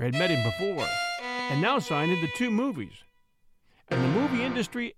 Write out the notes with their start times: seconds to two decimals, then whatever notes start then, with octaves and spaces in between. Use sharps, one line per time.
0.13 E5
0.78 F5
1.21 B3
1.86 B4
3.91 A#1 C3 F3 F4 A#4 G6